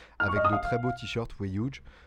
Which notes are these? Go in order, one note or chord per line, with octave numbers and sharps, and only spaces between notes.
F6
C#6
D#5
D#6
F5